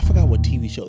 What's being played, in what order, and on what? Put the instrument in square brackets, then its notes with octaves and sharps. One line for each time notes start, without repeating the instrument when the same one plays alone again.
[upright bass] D#2 A2